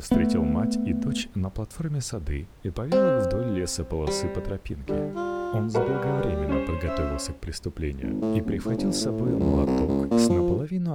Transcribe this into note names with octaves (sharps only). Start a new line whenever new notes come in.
A3 B3
C4
G3
D3 G3
F4
G3 F#4 A#4 B4
C#4 C5
E5
G#1
A2
D1
A2
G1
A2
A1
C#2
C2
C#2
A#2
F3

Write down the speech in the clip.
встретил мать и дочь на платформе сады и повел их вдоль лесополосы по тропинке. Он заблаговременно подготовился к преступлению и прихватил с собой молоток с наполовину